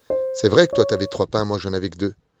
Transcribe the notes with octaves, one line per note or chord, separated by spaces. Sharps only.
C5
C#5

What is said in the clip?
C'est vrai que toi, tu avais trois pains, moi, j'en avais que deux.